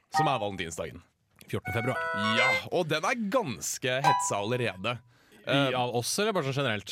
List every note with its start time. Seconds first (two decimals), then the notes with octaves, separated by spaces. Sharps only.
0.14 G5 A#5 D#6 A#6
1.65 F#5
1.95 B4 E5
2.23 C#6
2.36 C5
4.04 G5 G#5 B5